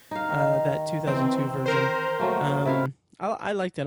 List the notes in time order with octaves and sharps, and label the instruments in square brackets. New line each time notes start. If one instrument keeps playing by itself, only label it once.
[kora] D#4 F5
[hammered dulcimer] D#3
[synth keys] E3 C4
A#4 C5
[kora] F#3 A3 A#3
[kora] C3 E4 F5 [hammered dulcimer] E5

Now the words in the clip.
uh, that 2002 version. Um, I, I liked it.